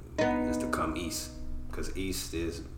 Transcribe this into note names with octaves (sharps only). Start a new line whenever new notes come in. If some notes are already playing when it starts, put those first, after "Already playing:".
B3 D#4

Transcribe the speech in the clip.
is to come East because East is